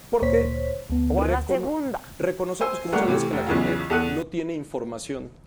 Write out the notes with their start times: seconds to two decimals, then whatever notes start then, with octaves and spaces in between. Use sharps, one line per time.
0.22 D2 A#2 C5 C#5 B6
0.90 D2 B3
2.61 C5 G#5 E6
2.92 G1 A3 A#3 D4 F#5 F6
3.08 C3 E3 A3
3.33 F1
3.46 B1 E2 C#3 E3 F4
3.90 E2 A4 F#5 F#6 D#7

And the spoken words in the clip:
Porque O a la segunda. Reconocemos que muchas veces que la gente no tiene información